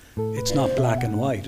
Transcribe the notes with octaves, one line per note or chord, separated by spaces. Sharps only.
A2 A4
B4
C5
B2 E5
F#5
A2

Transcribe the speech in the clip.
it's not black and white.